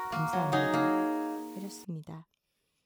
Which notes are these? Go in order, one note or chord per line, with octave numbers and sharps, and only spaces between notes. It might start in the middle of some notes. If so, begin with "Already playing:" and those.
Already playing: F#4 A#4
A#3
F#3
F#3 D#4 G#4
A#3